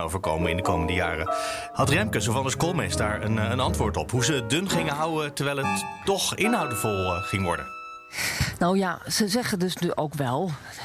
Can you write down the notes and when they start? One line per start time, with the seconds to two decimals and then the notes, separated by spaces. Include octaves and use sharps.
0.23 D#5 A#5
0.39 D#4 F4 G#4 A4 C#5
0.64 D4 A#4 F5 F#5 A5 B5
0.89 A4
1.26 E5 F5 D6 E6
1.79 F2 A2
2.15 G#2
2.55 C#3
2.92 E2 D#4
3.25 G2
3.62 D#2 G#2
4.17 C#4 A#4
4.69 D#2 B2 C#4
5.63 G2 G#5 A5 D6
6.43 D#4 F#4 B4 E6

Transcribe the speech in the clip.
overkomen in de komende jaren. Had Remkes of anders Koolmees daar een, eh, een antwoord op? Hoe ze het dun gingen houden terwijl het toch inhoudevol eh, ging worden? Nou ja, ze zeggen dus nu ook wel